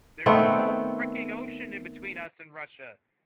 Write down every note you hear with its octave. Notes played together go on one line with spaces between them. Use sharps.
D#3 A3 B3 C4